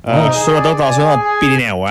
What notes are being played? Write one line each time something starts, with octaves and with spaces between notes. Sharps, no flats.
D#4
G#4
D5
G#5
G#4
G#5